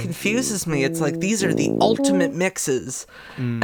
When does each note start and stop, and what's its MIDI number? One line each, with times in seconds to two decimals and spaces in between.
0.21 0.51 37
0.68 1.25 52
1.40 1.94 33
1.98 2.28 61